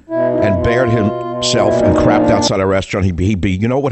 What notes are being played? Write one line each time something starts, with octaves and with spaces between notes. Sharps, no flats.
B2 E4
D#4
E4
B2
F4
B2
B2
F4
A#2 E4
D#4
F3 D#4
D#4
D4